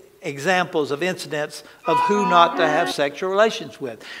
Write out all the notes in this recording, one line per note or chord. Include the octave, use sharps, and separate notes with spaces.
B4 D#6
B3 A5
C#4 F#4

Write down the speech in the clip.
examples of incidents of who not to have sexual relations with.